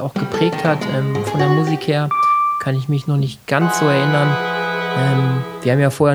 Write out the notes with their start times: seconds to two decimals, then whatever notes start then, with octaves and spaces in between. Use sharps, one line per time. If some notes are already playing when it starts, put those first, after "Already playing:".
0.16 G3
0.34 A4
0.52 D#3
0.65 B1
0.81 G#3
1.15 G#2
1.27 G#4
1.39 F#4
1.67 G4
2.11 D6
3.61 F3 G#3 E4 G#4 B4 F#5 C6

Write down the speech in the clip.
auch geprägt hat, ähm, von der Musik her kann ich mich noch nicht ganz so erinnern. Ähm, wir haben ja vorher